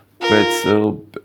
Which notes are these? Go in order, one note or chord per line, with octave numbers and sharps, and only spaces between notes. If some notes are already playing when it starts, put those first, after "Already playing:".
F4 A#4